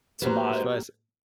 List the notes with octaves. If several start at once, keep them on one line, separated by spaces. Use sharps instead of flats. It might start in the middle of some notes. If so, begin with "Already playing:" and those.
F#3 G3 A#3 B4 C5 A#5